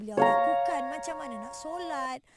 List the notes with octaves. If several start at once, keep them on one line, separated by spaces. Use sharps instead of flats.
C#5 F5 A#5